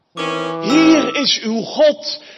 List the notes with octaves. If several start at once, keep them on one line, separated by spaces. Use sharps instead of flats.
D#3 E3 C4 C#4 D6
A2 C#4 G4 E6 E7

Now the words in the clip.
Hier is uw God.